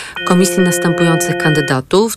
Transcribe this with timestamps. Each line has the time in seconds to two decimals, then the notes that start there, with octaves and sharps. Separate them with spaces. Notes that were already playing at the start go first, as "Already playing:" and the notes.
0.17 F3 F#6 A#6 D#7 G7
0.58 F#6 A#6 D#7 G7
0.99 F#6 A#6 D#7 G7
1.42 F#6 A#6 D#7 G7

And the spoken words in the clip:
komisji następujących kandydatów.